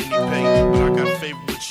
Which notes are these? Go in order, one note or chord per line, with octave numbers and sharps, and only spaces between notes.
B2 F#3 D#5
D#5
C#5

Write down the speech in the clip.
any pay. But I got favor with